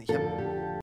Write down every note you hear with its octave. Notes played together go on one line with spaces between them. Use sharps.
F2 D3 F3 A4
G4